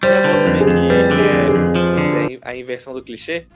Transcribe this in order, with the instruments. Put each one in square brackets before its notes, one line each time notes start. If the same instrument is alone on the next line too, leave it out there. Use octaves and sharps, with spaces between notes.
[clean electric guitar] G3 [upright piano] C5
[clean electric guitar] D3
[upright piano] B4
[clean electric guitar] F2
[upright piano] G#4
[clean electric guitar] F2
[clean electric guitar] G3 [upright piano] B4
[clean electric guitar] D3
[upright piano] G#4
[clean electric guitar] F2
[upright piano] G#4
[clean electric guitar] F2
F3
D3